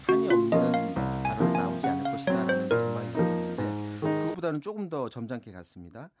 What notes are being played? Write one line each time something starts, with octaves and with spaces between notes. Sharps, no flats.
C#3 F#4
F4
F3 A#3 C#4 F4 D#5
F5
C2
G#5
C3 F3 A#3 F4
G#5
C#3 F#5
F5
F#3 C4 C#5
C5
A#2 A#4
F3 A#3 D#4
G#2
D#3 G#3 D#4